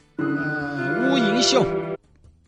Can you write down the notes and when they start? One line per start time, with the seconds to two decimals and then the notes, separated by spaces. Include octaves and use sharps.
0.19 D3 D#6 F#6
0.79 E3 G3 F4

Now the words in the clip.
嗯，吴英雄，